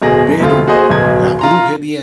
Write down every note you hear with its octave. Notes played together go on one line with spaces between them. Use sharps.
D1 B2 G#4 A#6
F#2
F1 D2 D3 F4
A#3 F#4 G#4 C5 D#5
D1 B1 B2 G#6
F4 A#5 C6